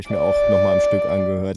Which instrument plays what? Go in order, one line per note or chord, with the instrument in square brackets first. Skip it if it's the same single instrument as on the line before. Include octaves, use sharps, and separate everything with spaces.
[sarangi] D5